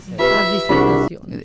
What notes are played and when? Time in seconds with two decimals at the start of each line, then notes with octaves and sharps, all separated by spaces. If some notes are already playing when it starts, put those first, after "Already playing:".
0.19 F4 G4 B4 E5
0.69 C2 D4 F4 G#4 F5 F#5 C#6